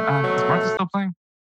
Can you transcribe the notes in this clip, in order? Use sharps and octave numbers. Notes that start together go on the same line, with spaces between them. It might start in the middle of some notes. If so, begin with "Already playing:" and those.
Already playing: A3
B2 F#3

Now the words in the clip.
Uh, is Marta still playing?